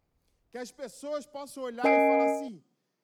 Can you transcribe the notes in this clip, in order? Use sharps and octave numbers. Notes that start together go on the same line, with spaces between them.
C#4 A#4 D#5 G#5 C7 D7